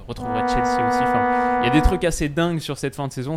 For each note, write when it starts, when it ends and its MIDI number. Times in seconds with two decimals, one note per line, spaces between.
0.19 2.03 58
0.19 2.03 59